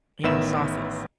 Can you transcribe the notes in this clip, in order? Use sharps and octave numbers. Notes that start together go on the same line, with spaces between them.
A1 D#3 B3 B4 E5 E7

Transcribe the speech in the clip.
and sauces.